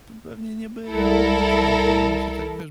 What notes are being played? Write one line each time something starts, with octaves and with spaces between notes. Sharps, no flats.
C2 E4 A4 A#4